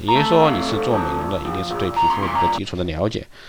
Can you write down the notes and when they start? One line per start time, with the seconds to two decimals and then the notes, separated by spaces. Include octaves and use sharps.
0.08 A#5
0.15 A3 A5
0.41 F2 F5
0.68 A3
0.93 F3 A5
1.19 A#2
1.45 F3
1.70 A#2
1.96 C2 A#5
2.10 C6
2.22 A#2 C6
2.35 A#5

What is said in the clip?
也就是说，你是做美容的，一定是对皮肤有个基础的了解。